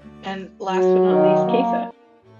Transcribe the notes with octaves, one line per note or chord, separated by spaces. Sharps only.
F#3
D#3
A#3